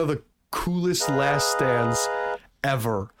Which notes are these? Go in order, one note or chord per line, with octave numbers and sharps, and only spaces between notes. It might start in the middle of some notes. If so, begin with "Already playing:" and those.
G#4 B4 D#5 F5 A#5 F#6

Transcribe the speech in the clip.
of the coolest last stands ever